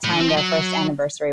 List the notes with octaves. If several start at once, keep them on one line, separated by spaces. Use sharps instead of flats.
A2
D3
C4
F3
F#3